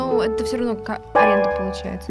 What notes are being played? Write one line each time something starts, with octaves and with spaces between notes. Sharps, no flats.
A4
B4 D5 G5 G#5 C6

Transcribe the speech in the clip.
Ну, это все равно аренда получается.